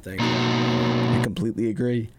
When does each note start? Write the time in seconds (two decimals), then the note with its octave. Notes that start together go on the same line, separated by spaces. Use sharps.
0.19 B2 A#3 D#4 F#4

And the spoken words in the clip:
thankful to do this. I completely agree.